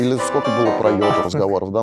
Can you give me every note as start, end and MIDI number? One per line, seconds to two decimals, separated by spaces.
0.18 0.41 40
0.18 0.41 52
0.18 0.41 60
0.18 0.41 71
0.18 0.41 74
0.44 0.65 60
0.44 0.65 61
0.44 0.65 74
0.65 0.78 51
0.65 0.78 53
0.65 0.78 55
0.65 0.78 59
0.65 0.78 60
0.65 0.78 63
0.84 0.96 42
1.00 1.23 55
1.00 1.23 56
1.00 1.23 63
1.00 1.23 64
1.00 1.23 67
1.00 1.23 74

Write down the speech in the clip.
Или сколько было про йоту разговоров, да?